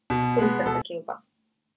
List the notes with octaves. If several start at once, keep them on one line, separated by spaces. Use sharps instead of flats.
B2
G#3 B3
B2 A4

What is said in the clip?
producenta kiełbas.